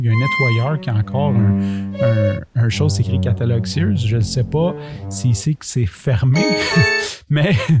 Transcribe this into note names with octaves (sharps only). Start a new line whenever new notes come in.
C6
F#3
G2
C#5
G2
F#2
F#2
G2
F1
D3
G2
D#4 G#4 C#7
A3 G#4 A5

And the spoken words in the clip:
Il y a un nettoyeur qui a encore un, un, chose écrit catalogue Sears. Je ne sais pas s'il sait que c'est fermé, mais